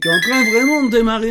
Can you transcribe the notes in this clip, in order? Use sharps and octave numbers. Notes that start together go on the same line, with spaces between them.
A6
G#6
B6
C7